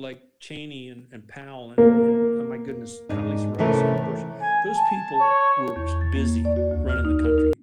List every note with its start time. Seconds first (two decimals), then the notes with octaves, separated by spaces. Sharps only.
1.78 A#3
3.09 G#2 D4 D#4
3.59 C3 E3 A3 C#4 A#4 B4
4.41 G#5
4.76 A5
5.20 C#5
5.76 E2
6.01 A6
6.16 A#3
6.45 D5
6.56 F#4
6.71 D2
6.89 F6
7.05 D#4
7.25 A#4
7.38 D#4